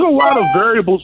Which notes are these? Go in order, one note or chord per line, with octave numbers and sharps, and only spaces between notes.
B5
E5
G#5
F5
G5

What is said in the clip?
a lot of variables